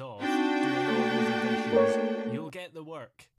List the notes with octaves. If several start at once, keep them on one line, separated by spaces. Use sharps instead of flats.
C4 D4 D#4 F#4 G5
A3 A#3 A4
A#4 C#5